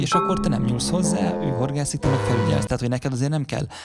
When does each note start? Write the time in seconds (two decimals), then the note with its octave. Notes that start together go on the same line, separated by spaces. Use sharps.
0.12 C#2 G4 A5 E6
1.04 F2
2.04 D#2 G#2 B4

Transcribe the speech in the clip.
és akkor te nem nyúlsz hozzá, ő horgászik, te meg felügyelsz. Tehát, hogy neked azért nem kell